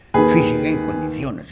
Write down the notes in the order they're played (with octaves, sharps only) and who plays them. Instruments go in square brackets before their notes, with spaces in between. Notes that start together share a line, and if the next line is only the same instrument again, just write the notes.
[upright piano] D#2 D#3 G#4 B4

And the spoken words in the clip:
física en condiciones.